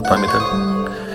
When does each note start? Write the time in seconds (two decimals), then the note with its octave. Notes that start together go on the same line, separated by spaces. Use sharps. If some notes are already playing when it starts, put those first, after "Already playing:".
0.05 F#5
0.17 C5
0.28 C#5
0.40 D#6